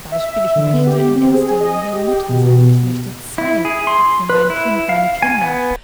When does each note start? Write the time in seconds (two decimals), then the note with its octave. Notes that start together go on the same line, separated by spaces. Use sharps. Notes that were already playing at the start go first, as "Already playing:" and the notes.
0.12 E5
0.56 D3
0.73 B3
0.87 G4
1.15 C4
1.34 G#4
1.60 D#5
1.93 G4
2.29 B2
3.38 E4
3.65 G#4
3.87 C6
4.30 B4
4.50 E4
4.89 F5
5.22 G#5
5.41 B3